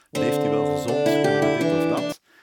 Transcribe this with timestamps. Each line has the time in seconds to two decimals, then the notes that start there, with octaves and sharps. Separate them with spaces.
0.15 D3 C4
0.88 D3 D4
1.06 E4
1.24 G4
1.42 E4
1.61 E3 D4
1.97 D4